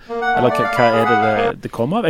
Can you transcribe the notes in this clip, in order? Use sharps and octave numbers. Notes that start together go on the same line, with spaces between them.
A#3
F#5
A3
D5
F5
B5
G#4
F#5
F5
A#3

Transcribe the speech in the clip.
Eller hva, hva, er det det, det kommer av?